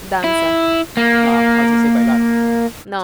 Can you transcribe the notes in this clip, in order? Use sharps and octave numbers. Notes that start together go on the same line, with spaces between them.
E4
A#3